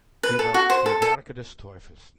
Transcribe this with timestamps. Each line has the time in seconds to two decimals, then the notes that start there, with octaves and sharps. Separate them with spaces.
0.23 B4
0.39 A4
0.54 F#4
0.70 C5
0.86 A4
1.02 A4